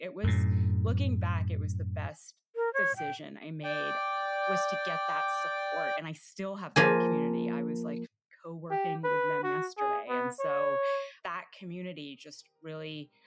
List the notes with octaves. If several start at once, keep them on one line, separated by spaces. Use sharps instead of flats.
F#2 A2
A#4
C#5
G5
D5 G5
F3 A#3 G#5
G4
B4
F#4
G#4
B3
C#5